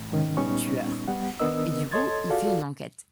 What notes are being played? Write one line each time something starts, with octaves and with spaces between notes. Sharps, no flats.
G#2 C3 D#3 C#4
A#2 G3 B3 C#4 D#4 C#6
G3 B3 F#5
D#3 B3 D4 A#4 D#5 E6
A4 C#5 D#5 C6 G#6 A6
F4 F#4 G#4 A4 D5 F5